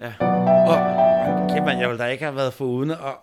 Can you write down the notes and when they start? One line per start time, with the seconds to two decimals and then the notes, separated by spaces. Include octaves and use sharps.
0.20 B2 F#3 B3 D5 F#5
0.46 E5 G5
0.73 D5 F#5
0.98 E5 G5
1.24 D3 F#3 B3 D5 F#5
1.50 D5 F#5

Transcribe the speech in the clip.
Ja. Og, og kæft man, jeg vil da ikke have været foruden at,